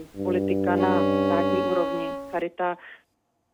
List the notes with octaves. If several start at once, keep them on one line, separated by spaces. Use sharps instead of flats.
G2
C#4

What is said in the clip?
politika na státní úrovni, charita